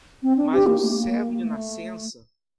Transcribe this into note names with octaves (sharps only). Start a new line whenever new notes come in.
C4
D4
G4
A#3
A3
A#3
A3